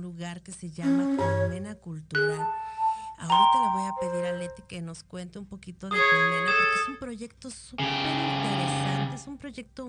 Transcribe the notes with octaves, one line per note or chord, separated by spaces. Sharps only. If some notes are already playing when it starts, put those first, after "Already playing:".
C#4
G2 C#5
G#4 F#6
A5
G5 A#5 C6
C5
G#4 C#5 D#6
A4 D#6 G#6 E7
C#3 G4